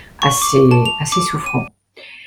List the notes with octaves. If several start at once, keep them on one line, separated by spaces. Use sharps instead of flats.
C#6
D6
A5
F7
D6
D#7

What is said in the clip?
à ces, à ces souffrants.